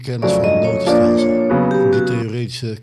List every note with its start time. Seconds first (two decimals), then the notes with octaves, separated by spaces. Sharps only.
0.22 F2 C#3 F#3 A3 D5
0.44 D#5
0.64 C#5
0.86 A#2 F3 A#3 D4 D5
1.18 C#5
1.50 C#3 F#3 B3
1.71 G4
1.93 F#4